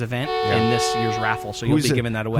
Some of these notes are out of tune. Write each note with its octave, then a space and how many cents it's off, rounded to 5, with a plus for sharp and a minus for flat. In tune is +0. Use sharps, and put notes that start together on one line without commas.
F#4 +0 A4 +25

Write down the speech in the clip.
event Yeah. in this year's raffle. So you'll be the, giving that away.